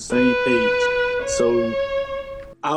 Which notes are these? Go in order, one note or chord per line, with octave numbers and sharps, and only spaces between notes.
B4
C#5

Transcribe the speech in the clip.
same page. So I